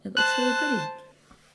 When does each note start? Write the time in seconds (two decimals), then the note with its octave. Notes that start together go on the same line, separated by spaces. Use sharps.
0.17 C5 A5 F#6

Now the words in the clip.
it looks really pretty.